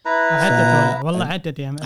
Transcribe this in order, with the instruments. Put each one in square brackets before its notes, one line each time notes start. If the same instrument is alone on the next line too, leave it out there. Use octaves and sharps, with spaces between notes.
[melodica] E4 B4 A#5